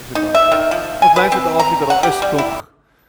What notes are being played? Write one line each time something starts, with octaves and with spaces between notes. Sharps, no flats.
D#4
E5
D#3
F3
G#5
B4
C4
A#5
F#5
G4
G3
E4